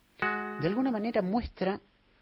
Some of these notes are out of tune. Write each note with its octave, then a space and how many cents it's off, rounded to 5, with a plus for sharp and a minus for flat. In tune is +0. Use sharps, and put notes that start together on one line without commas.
G#3 +15 F#4 +5